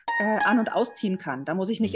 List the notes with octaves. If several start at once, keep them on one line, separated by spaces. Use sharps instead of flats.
A#5
G#5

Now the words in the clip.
äh, an- und ausziehen kann. Da muss ich nicht Mhm.